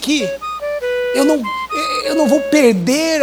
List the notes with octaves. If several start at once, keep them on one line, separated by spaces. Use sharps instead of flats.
C#5
D#6
D5
B4
C6
D#6
C#5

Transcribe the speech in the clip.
que eu não, eu não vou perder